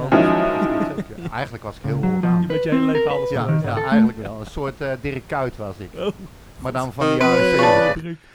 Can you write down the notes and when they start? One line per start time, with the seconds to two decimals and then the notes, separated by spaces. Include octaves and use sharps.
0.12 D#3 F3 F#3 G#3 C#4 E4
1.84 C#2
2.03 F#3
2.23 F3
2.50 B4
2.72 C4
2.95 A#4
3.11 B4
3.35 A#2
3.48 D#3
3.64 G#2
3.77 A4
3.92 A3
7.01 D#3
7.21 C4 B4
7.59 C#3 D5 A5 C#6